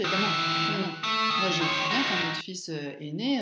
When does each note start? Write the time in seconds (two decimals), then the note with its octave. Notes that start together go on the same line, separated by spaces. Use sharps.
0.04 D#3 E3
1.03 A3
1.30 D#3
1.61 F3 C#5
1.91 D#4 F#4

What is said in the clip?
Et ben non, ben non. Moi, je me souviens quand notre fils euh, est né.